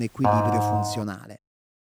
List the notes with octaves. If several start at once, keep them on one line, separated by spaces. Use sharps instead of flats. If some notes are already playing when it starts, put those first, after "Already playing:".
G#2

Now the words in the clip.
equilibrio funzionale.